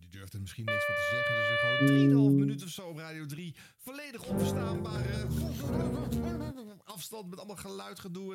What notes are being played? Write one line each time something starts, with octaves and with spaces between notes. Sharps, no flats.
D5
C#3
G1 F2 D3 D#3 F3 G3
D2 B2
D#2
B1 F#2 C#3 A#3 B3
D#2 B2 A#3